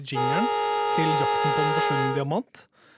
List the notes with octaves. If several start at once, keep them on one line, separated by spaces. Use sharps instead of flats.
G#4 A#4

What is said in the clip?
jingeren til Jakten på den forsvunne diamant.